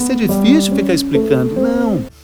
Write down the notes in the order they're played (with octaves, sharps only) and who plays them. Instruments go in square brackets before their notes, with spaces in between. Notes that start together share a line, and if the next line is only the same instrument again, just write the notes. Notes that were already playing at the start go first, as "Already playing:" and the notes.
Already playing: [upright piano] B3
G3
C#4
A3
C4